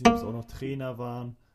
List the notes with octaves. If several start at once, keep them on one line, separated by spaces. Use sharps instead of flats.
A#3